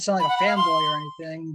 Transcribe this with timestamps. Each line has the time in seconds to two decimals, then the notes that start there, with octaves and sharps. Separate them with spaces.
0.20 B5
0.29 F#5
0.38 B5
0.47 F5
0.56 C6